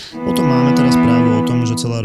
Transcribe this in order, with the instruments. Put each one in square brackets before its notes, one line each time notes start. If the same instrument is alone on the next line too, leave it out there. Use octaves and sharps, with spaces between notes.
[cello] E3 B3